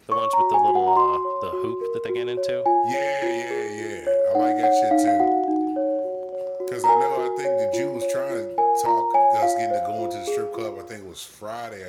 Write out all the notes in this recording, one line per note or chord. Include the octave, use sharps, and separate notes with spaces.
C#5 C#6
A#5
F#4
G#5
F#4
F#5
A#5
F#4 C6
C#5
F#4
A#4
F#4
C#5
F4 G#5
C#5
F4
G#4
F4
C#5
D#4 F#5
C#5 F#5
D#4 F5
F5
F#4 F#5
D#4
C#5
F#4
C#5
F#4
A#5
A#4 G#5
F#4
C#5
F4
C#5
F4
A#4 G#5
F4 A#5
C#5 G#5
F4 F5
C5
F4
G#4
F4